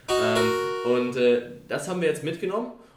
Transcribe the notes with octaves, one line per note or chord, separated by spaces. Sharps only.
D#4 F#4
F#4 A#4